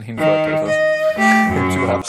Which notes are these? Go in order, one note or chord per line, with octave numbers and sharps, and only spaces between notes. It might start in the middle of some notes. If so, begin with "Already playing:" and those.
D#3
D#5
A3 G4
F#2